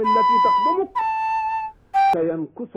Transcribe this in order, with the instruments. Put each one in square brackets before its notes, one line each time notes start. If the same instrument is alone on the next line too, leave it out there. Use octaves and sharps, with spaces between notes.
[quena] B5
B5
A5
G5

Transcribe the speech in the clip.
التي تخدمك سينكس